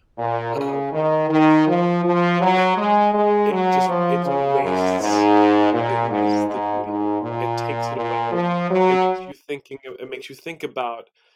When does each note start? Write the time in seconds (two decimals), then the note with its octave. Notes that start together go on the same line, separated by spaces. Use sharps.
0.18 A#2
0.55 C#3
0.92 D#3
1.29 D#3
1.67 F3
2.04 F3
2.40 F#3
2.77 G#3
3.14 G#3
3.52 F#3
3.88 F3
4.26 C#3
4.63 F#2
5.00 G#2
5.73 A#2
6.10 G#2
6.47 G#2
6.84 G#2
7.22 A#2
7.96 A#2
8.32 F3
8.70 F#3